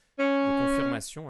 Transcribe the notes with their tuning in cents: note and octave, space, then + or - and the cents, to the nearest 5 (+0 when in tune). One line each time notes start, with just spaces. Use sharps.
C#4 +0